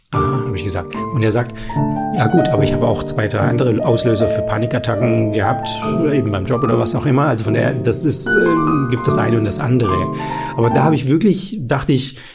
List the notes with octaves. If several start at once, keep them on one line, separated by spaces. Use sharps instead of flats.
D3 G3 A#3 D6
A2 A3 C6
A#5
D3 A3 A5
G5
F#5
F#5
D#5
D3 G3 A#3
D3 F#3 A#3 D5
D#5
D5
D5
A2 A3 D#5
D5
A2 A3 D#5
G5
A5
C3 D#3 A3 D#6
D6
A#2 A3 D#6
C3 D#3 F#3
A#2 G3 A#3 F#6
C6
D6
D#6
C6
D3 F#3 A3 D6
D6
C3 D#3 A3 C6
A5
A#5
A5
A2 F#3 A#3 G5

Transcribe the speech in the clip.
Aha, habe ich gesagt. Und er sagt, ja gut, aber ich habe auch zwei, drei andere Auslöser für Panikattacken gehabt, eben beim Job oder was auch immer. Also von daher, das ist, äh, gibt das eine und das andere. Aber da habe ich wirklich, dachte ich,